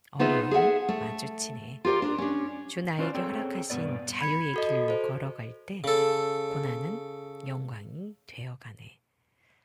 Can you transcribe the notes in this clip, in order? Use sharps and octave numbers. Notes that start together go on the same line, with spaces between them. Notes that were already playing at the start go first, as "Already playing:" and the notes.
B3 D#4 F4 G#4 E5
G#4 A4 E5 F#5
A3
F4 G4 A#4 D5
D4 A#4
C#4 D4
C#4 F4 B4 C5 D5
C4 G#4 A4 C#5 G5
G2 B2 B3 B4 D5
B5 G#6 C#7
F#4 A4 D#5
A4 C5
C#3 A4